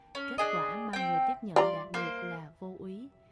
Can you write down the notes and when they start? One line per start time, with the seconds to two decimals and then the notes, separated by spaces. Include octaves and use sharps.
0.15 C#4
0.38 D4 G#4 D#5
0.93 C4 G5
1.56 G3 F4 D5 A#5 C6
1.94 A#3 C5